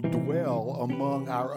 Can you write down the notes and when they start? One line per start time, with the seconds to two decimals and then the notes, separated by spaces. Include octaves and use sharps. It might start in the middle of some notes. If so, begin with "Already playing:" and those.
0.04 C3 E3 G3 C4 D#4
0.90 C#4 G4 B4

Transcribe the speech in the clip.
dwell among our